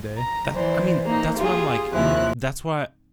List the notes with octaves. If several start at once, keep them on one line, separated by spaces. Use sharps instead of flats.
A#5
E3 C5 D5
A#3 D#4
F4 G4 G#4
D#2 C3 D#3 F3 E4 F#6